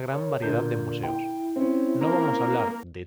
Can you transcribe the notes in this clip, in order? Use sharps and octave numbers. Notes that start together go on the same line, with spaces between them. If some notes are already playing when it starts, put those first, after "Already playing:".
A#4 C#5
A#2 D3 A#4 G6
E4 G5
C4 C#4
A#3